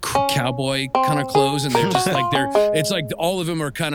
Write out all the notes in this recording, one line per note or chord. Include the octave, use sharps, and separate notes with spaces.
C#4
C4
G#4
A#4
F#4
F4
C#4
G#3